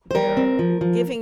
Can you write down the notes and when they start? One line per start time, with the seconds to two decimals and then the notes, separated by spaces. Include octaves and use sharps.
0.11 C5
0.15 G3 A#4
0.37 C4
0.59 F3
0.81 F3